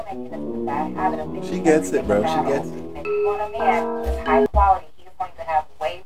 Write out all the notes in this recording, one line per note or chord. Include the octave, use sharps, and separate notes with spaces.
B2
D2
A#2
B1
D#2
E2
F#3
F#2
B2
E2
B2
E2
G#4
A#3 E4 G5
B3 G#4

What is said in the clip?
women get into the bad habit of making She gets it, bro. She gets it. And if you want a man who is high quality, he's going to have way